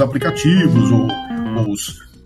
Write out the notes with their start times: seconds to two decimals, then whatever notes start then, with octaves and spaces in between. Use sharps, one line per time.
0.22 G#4
0.57 E3
0.75 C4
1.09 G5
1.30 A#3
1.46 A2